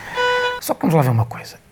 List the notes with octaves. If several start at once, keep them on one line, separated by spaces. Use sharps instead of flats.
B4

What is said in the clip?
Só que vamos lá ver uma coisa.